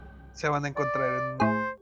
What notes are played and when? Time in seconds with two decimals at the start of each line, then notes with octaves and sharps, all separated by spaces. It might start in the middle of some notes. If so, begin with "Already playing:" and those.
0.76 D5
1.40 A2 G#4 C5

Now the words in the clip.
se van a encontrar en